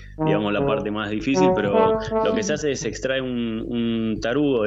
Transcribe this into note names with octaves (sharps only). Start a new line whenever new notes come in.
D#3
C#3
F#3
A3
A3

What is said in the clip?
digamos, la parte más difícil, pero lo que se hace es extrae un, un tarugo,